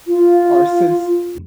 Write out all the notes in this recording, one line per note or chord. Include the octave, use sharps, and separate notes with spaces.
F4